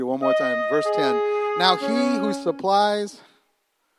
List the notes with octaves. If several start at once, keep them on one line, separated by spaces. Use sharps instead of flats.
D#5
G#4
C#4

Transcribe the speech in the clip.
it one more time. Verse 10. Now he who supplies,